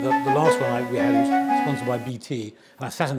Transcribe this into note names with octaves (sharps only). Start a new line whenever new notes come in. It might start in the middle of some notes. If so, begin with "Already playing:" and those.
Already playing: C#4
A5
G#5
B3 B4
C#5
C#4 D5
F5
F#5
B3 G#5